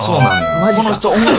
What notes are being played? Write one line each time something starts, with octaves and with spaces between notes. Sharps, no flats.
G5
F#5
E5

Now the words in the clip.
うなんや。マジかこの人、音楽。